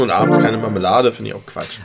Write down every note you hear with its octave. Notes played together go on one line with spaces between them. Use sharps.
D3 F3 A#3 D4 F4